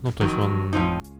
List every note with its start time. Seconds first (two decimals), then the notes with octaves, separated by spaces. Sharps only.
0.21 F2 D#3 F#3
0.73 A2 F3 C4 D#4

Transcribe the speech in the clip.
Ну, то есть он,